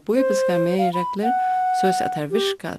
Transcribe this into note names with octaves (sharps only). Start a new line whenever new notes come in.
C5
F5
B5
F#5
G4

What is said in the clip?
bibelske meginregler så at her virka